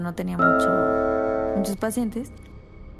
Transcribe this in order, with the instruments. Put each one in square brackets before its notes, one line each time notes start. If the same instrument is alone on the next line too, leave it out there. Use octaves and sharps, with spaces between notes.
[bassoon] A2 [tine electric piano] C4 D#5 [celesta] E6 F6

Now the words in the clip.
no tenía mucho muchos pacientes